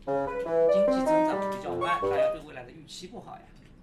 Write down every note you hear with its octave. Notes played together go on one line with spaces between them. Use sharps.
C#3
B4
E3
D5
C4
D#4
G3
F2
C#6
G2
D#5